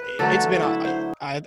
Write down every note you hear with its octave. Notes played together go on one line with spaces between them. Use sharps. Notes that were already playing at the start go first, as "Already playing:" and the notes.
Already playing: B4
D3 F#3 A3 A4
E4
C5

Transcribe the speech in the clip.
it's been a, I,